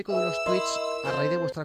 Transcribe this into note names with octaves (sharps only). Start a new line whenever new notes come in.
G#4 B4 E5 E6
E4 A#4 D#5 C6
C4 A4 C5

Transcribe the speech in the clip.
eco de unos tweets a raíz de vuestra